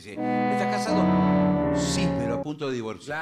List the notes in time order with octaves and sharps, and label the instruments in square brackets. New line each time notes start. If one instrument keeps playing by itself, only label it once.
[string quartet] B2 G#3 B3 [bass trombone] D#4
[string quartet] F#2 D3 F#3 B3 E4 [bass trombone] D#4
[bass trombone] D4
[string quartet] D#2 C#3 F3
[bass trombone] C#4